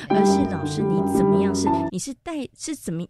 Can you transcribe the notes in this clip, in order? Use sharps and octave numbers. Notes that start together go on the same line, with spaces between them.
G3 G5
F#2
F#2
D3
G3
F#2
G3
F#2
F#2
E3 A5